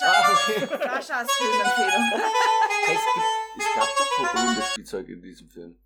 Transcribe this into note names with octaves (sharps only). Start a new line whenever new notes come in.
F#5
F5
D5
C#5
C#5
B4
B4
F#5
F#5
G#5
G#5
A4
B4
A4
G#4
G#4
A4
B4
A4
G#4
A4
C#5
C#5
B4
F4
F#4
F#4
C#5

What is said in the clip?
Sascha, Ah, okay. Saschas Filmempfehlung. hey, es gibt, es gab doch Hundespielzeug in diesem Film.